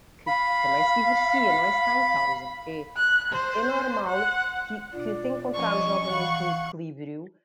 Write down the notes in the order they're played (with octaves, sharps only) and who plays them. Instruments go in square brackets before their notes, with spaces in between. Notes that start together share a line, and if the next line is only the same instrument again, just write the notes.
[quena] F5 [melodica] B5
[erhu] F#6
C5
F#5
[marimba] B2 D4 F4 [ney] D5
[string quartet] F3 C#4 D#5 [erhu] C#6
[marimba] E3 B5 [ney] F5 [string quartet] F#5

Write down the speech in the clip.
que, que também se divorcia, não é isso está em causa. É, é normal que, que até encontrarmos novamente um equilíbrio,